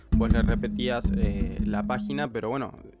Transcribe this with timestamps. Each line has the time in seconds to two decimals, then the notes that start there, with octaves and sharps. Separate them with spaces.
0.12 A3
0.30 G#3
0.43 G3
0.48 G#3
1.04 G3
1.22 G#3
1.41 A#3
1.59 G#3